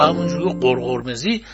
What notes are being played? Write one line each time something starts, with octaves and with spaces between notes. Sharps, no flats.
D3 F3 C4 C5